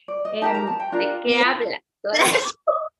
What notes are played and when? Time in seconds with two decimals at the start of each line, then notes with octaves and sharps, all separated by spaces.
0.08 D5
0.25 D#5
0.42 D#4 G4 A#4 A5
0.54 A#5
0.67 A5
0.80 G5
0.92 D4 F4 A#4 F5
1.43 F4 A4